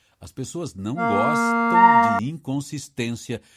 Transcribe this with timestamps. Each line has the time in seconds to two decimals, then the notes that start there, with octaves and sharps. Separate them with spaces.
0.97 A#3 F5
1.75 A#5